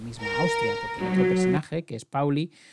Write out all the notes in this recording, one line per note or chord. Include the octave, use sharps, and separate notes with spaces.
A#4
F#3